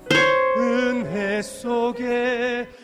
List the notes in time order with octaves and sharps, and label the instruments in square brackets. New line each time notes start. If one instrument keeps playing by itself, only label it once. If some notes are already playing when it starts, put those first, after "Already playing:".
[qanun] C5 C#5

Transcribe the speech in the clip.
은혜 속에